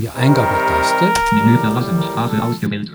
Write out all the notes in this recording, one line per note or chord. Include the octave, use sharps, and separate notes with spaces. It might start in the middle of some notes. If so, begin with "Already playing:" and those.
C3 D#3 G3 A#4
A2 G3
A#4
A4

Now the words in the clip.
die Eingabetaste. Menü verlassen, Sprache ausgewählt,